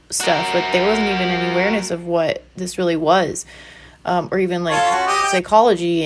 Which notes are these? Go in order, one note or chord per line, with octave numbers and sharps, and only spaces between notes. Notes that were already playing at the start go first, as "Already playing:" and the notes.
F#4 A#4
F4 A4 C#5
C#4 F#4
G4 D#5
G5